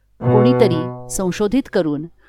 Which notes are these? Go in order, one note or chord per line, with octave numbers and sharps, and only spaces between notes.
B2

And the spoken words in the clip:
कोणीतरी संशोधित करून